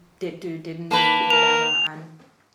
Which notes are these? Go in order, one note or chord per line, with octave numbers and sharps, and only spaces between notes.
A#3 B4 A5
A#4 F7